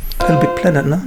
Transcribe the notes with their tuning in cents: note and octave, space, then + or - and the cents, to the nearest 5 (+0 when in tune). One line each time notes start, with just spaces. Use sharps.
F4 +0 C5 -20